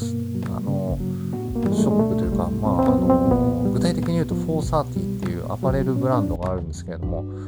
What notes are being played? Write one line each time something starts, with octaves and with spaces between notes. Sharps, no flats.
B2 A#3
F#3
C#3
F#3
A2
A#3
E3 G3
G#3
A3
G#3
B2 A3
G3
A#2 C4
C4
B3
F#3
C4
A#2 B3
G3
A2
F3
B2
G3
A#2
F#3
A2 C#4
D4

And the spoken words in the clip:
あの ショップというか、まああの具体的に言うと430っていうアパレルブランドがあるんですけれども